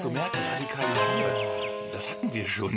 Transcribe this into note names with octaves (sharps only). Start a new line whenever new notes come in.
A#3
E3 C4 F#4
A3
F3 C4 D#4 F#4
G#3 D4 E4 C5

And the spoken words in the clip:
zu merken, radikalisiert. Das hatten wir schon,